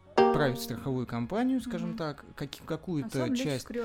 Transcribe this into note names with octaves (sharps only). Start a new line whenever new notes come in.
A#3 G4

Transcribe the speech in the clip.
отправить в страховую компанию, скажем Мгм. так, как, А какую-то лечь часть